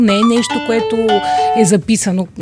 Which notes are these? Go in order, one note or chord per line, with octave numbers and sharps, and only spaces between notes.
E6
D6
B5
D4 A5
A4
D4 F#5
A4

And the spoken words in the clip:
не е нещо, което е записано